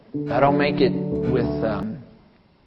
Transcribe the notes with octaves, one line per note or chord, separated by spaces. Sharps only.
D3
D4
F#3
D3
F#3
D3
D2
D2
D2